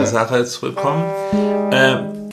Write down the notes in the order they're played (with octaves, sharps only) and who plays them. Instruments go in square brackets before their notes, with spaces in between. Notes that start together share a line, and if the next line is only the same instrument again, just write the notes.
[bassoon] G3
[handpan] G#3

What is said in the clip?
äh, Sache zurückkommen. Äh,